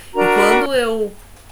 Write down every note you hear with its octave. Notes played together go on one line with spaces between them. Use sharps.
D4 F#4 A#4 A#5
B5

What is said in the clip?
E quando eu